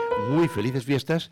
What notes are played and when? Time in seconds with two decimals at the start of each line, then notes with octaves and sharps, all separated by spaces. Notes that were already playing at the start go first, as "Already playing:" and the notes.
Already playing: A#4
0.11 B4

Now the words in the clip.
muy felices fiestas.